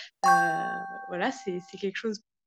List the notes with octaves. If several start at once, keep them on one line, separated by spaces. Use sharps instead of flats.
G5 C#6 G6